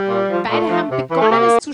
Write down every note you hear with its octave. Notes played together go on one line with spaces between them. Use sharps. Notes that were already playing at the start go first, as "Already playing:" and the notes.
Already playing: G3
A#2
F3
A#2 A3
F3
C3
E3
A3
C3 A#3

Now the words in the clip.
Beide haben begonnen, es zu